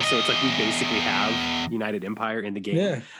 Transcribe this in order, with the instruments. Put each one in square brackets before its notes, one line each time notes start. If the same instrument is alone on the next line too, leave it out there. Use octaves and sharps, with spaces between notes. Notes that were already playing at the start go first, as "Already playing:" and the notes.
[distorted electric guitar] E2 D#5